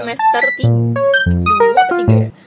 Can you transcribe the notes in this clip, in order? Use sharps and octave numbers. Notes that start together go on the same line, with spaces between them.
A5
B6
A#2
C#5
G6
F2
D#6
A#4
F#5
F4
A2